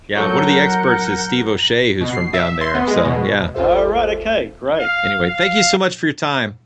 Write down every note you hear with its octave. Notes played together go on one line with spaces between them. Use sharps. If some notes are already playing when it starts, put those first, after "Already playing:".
F#3 A4 A#4 C#5 F#5 G6 C#7
B2
C7
E5
C6
B3
G#3
B2
G#1 D#2 F4 A4 C5 E5
F5
F5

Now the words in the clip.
Yeah, one of the experts is Steve O'Shea, who's from down there. So yeah. All right. Okay. Great. Anyway, thank you so much for your time.